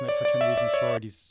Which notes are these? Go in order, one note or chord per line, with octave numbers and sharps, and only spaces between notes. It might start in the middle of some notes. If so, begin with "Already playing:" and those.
Already playing: C#5
D5
D5
E5
D5
C#5